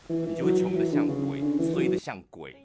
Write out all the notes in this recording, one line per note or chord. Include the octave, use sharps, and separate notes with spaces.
E3
E3
F#3
F#3
E3
D3
C#3
D3
E3
F#3